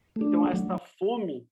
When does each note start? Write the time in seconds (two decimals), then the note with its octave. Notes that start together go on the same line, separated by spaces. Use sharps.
0.16 A3
0.21 D4
0.53 F#3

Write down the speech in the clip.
Então, esta fome,